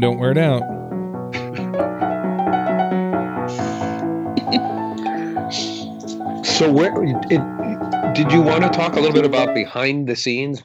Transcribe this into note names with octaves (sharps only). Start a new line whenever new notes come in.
F#3 G5
F#3
B2
F#5
E1
F#3
B2
B2
F#3
C#5
B1 D5
B1 F#5
E5
F#3
G5
B1
F#5
F#3 E5
F#5
F#3
B1
B2
A1
A1
E3
A1
A1 G5
F#5
A2 G5
A5
A2
G5
E3
A1 F#5
A2
A1
A2
F#5
A1 G5
A1
G5
A2
A5
A1
B1 G5
B1
B1 E5
B1
F#5
B1 E5
B2
G5
B1
G5
B1
D2
C#3
C#3 D5
E5